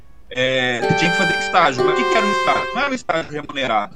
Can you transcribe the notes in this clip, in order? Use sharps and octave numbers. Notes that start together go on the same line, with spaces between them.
G3 A4 G5
F#4 G4 C5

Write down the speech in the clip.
é, você tinha que fazer estágio. Mas o que, que era o estágio? Não era um estágio remunerado.